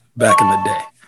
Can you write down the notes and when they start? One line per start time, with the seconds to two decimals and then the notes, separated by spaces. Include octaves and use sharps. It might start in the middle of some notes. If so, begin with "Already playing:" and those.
0.20 D#5
0.29 C#6
0.38 A5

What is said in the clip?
back in the day.